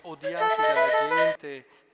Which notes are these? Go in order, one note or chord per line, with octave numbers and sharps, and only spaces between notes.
C#5
D#5
A4
E5
A4 D#5
B4 E5
D#5
A4
B4
D#5